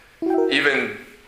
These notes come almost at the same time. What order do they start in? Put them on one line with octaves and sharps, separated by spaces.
E4 F#4 G5 E5 A#4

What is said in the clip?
even